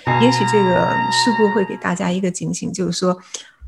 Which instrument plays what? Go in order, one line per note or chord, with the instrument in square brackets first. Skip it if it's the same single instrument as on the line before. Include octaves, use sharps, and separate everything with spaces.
[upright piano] B2 G#5 C7 [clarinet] A#5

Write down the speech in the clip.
也许这个事故会给大家一个警醒，就是说，